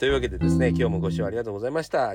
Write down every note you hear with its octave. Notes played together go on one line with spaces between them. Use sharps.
C2
E2 E3 C4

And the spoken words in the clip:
というわけでですね、今日もご視聴ありがとうございました。